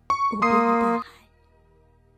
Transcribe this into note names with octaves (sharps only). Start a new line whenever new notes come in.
C#6
A#3 C6 D#6 C7